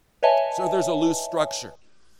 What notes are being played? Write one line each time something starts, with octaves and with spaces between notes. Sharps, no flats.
B4 C#5 D#5 E5 G#5 A5